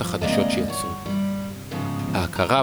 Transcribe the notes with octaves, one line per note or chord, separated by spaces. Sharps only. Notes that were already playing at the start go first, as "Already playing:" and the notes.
C3 G#3 A#3 D5 D#5 A#5
C#5 F#5
G3
G#2 C#3 F3 B3 D#4
A#5